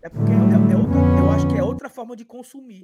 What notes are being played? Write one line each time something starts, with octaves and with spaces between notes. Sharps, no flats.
A2 D3 E3 F#3 G3 A3
F2 D3 B3 C#4